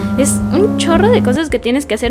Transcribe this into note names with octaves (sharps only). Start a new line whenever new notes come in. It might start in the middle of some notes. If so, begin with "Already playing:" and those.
Already playing: G#2 G3
G#2
C#4
G#2